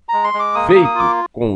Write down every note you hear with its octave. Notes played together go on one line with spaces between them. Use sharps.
G#3 A#5
C6
G#3
D6
A#3 D#6
A#3 D#6
D#6
F4 D6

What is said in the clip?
feito com